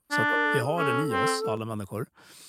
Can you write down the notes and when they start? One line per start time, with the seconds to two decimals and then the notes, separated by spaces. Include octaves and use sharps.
0.12 D4
0.29 A#4
0.45 A4
0.62 G#4
0.78 C#4 A4
1.12 C4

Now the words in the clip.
Så att vi har den i oss, alla människor.